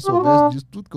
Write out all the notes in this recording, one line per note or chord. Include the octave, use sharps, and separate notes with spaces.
G4
F4
F#4
D4